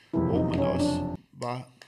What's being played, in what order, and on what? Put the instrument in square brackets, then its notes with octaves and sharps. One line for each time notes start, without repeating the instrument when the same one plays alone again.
[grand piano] F#1 F2 C3 E3 [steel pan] E4
[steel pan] D#4
C#4
D4